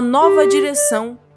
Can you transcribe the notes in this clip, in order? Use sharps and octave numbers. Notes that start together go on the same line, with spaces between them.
G4
D5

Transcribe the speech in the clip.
nova direção